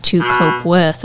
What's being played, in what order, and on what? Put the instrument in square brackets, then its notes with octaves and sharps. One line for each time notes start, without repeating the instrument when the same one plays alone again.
[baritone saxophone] B2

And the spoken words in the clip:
to cope with.